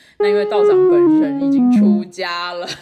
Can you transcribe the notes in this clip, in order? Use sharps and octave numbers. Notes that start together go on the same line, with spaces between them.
G#4
G#4
F#4
F4
D#4
C#4
C#4
B3
G#3